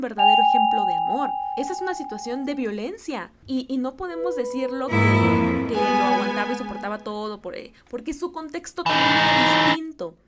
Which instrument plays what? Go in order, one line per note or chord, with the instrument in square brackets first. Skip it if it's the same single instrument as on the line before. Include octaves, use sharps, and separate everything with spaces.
[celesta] G5 G#5 F7
[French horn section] B4
[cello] G#2 E4 [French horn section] E3 A#3
[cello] F2
[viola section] G#3 B3 G#5
[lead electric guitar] E3 D#4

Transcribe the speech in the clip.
verdadero ejemplo de amor. Esa es una situación de violencia y, y no podemos decirlo que que lo aguantaba y soportaba todo, por, eh, porque su contexto también era distinto.